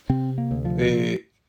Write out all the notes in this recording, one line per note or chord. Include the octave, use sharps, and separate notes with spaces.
C3 C4
A#3
D2
F3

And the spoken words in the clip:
eh,